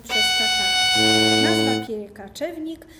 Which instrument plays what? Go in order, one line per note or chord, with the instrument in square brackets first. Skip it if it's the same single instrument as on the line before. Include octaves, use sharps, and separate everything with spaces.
[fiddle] F#5
[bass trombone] A2